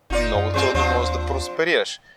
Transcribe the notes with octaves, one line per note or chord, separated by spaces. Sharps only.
F#1 D#4 F4 D5
F#2
G#3 C4 F4
D#2 F3 C4 D4